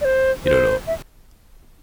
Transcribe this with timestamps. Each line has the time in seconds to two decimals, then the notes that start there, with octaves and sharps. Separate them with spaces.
0.01 D5
0.05 C5
0.45 C5
0.87 E5